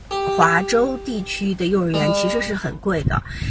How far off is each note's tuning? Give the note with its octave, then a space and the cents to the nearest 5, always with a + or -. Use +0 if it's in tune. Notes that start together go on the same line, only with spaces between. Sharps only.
G4 +5
G3 +40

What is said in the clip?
华州地区的幼儿园其实是很贵的，